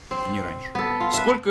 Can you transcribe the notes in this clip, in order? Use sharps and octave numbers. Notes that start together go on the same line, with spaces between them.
C4
B3 A4
F4
B4 E5